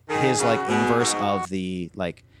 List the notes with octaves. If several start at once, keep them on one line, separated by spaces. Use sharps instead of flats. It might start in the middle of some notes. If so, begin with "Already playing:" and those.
D#3 G#4
C#3 F#4
B2 G#4
G#2 F#4